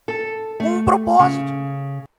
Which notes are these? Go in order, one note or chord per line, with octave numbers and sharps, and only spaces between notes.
A4
A3
C#3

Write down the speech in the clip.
com um propósito.